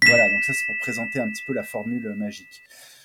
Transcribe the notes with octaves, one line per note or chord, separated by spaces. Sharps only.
B6 E7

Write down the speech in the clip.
Voilà, donc ça c'est pour présenter un petit peu la formule magique.